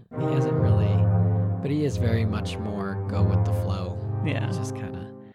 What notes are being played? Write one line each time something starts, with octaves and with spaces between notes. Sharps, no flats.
C3 D#3
F2 G#2
G2
F2 G#2
G2
F2 G#2
G#2 C3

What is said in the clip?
he hasn't really, but he is very much more go with the flow. Yeah. He's just kind of.